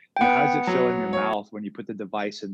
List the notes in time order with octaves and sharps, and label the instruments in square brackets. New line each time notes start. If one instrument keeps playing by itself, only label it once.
[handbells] G5
[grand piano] B3 [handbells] F#5
[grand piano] F#3
C#5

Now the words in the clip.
you know, how does it feel in your mouth when you put the device in